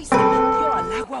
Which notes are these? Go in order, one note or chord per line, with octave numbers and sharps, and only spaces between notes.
C4 A4 B4